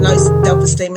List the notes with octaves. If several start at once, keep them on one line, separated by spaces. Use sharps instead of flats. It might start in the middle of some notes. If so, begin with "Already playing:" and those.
Already playing: F2 C3 D#3
G#4
G4
G#4
G4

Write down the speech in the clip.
low self esteem,